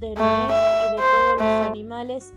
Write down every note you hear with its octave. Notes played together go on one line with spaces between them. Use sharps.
A3
E5
C5
A3